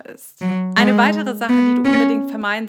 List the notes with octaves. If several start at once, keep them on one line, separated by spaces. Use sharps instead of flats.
F#3
G#3
B3
C#4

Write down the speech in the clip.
ist. Eine weitere Sache, die du unbedingt vermeiden